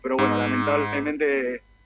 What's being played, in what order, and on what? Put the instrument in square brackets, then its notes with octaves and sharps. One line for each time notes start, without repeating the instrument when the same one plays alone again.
[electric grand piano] G#2